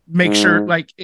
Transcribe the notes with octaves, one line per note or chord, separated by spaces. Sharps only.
G#2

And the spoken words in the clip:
make sure like